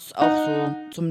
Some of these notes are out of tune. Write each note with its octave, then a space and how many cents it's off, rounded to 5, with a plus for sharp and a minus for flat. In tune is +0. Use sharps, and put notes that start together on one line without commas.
D#4 -15 F#5 -15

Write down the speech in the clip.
es auch so zum